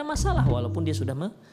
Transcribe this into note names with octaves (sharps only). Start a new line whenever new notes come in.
B1 D#3
C3 B3
G2 E4